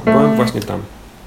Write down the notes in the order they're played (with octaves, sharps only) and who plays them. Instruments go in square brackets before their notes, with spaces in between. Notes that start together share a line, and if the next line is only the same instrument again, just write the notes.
[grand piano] A3